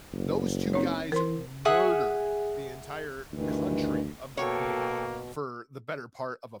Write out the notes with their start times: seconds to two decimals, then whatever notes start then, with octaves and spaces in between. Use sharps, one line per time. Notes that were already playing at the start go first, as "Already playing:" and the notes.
0.13 F#1
0.73 C4 D#4 C#5
1.12 E3 A#4 C5 C6
1.65 G#4 E5 F#5 G#5
3.32 D2 G2 D#3 E3
4.37 B2 A#3 A4 C#5 F#5 G5